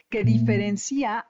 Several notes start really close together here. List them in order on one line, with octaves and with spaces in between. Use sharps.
A#2 A3 A#3